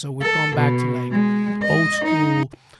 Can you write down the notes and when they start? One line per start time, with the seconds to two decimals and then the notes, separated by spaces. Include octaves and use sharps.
0.22 A4
0.56 B2
1.11 G#3
1.62 D#5
2.04 D#4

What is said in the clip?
So we've gone back to like old school